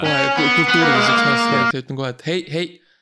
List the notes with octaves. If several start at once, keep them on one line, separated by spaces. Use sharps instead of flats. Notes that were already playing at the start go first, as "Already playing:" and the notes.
C#4
B3
B3
A#3
G#3
A#3